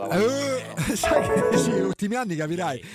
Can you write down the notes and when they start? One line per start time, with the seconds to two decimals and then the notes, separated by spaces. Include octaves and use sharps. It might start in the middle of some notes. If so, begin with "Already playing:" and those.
Already playing: A2 E3
1.03 E5
1.16 C#5
1.29 A4
1.41 B4
1.54 E2 C#3 E3 B4